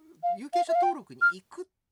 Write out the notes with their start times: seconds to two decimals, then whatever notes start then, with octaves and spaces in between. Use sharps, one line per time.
0.23 F5
0.53 F5
0.69 E5
0.75 F5
0.83 G5
1.22 F6